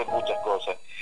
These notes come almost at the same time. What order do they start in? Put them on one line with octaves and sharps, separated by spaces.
G#5 E5 D#5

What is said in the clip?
En muchas cosas.